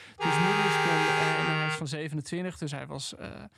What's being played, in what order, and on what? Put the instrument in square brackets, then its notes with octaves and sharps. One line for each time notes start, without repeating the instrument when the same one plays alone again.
[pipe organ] D#3 A#5 [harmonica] G4 G#4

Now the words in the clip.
Dus Mulisch kon, en hij is van 27, dus hij was eh,